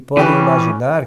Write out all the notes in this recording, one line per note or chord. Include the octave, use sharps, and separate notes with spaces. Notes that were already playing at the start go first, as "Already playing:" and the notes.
C#3 E3 G3 C#4 G4 B4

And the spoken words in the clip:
podem imaginar